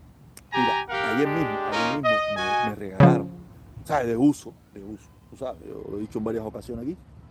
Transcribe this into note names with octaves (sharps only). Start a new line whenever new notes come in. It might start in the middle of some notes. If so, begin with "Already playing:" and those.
G4 G#5 A#5
G4 A#4 F5 F#5
G#3 D4 G4
A#3 C#4 D#4 F4 A#4
D#5
F#4 D#5 G#5
C#3 F3